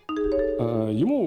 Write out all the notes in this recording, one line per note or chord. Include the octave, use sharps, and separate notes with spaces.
D#4
G#4
G4
C#5
A4